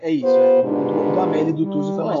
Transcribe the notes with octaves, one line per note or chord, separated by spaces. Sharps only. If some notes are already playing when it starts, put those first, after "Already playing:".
B3 F4 G4 C5
G#2 B2 B3 D4 F4 G4
G3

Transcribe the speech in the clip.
é isso, é. O do, o do, Amélie e do Tuzo foi mais